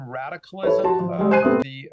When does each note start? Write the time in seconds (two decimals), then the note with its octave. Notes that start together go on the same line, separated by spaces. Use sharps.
0.63 E4 A4 B4 C#5
0.84 F#4 A5 C6
1.00 F3
1.18 G3 G#3
1.31 C5 G#5 F#6 C7 D#7
1.43 A3 B3 C4 E5 D#6